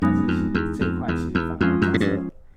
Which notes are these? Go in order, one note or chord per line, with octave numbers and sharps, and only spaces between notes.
F#2 G#3 B3 D#4
F2
E2
F2
E2
E2
F2 F3 G#3 C#4 F4
F#2
G#2
G2